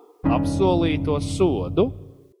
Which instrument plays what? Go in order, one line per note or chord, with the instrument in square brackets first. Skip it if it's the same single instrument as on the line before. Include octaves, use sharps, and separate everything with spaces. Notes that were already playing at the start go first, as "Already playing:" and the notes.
[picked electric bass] F1 G2 D#3 C#4